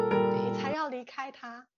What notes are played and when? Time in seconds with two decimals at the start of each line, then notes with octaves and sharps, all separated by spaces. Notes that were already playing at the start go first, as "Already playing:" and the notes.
Already playing: A#2 G3 A4 A#4
0.11 A#2 G3 A#4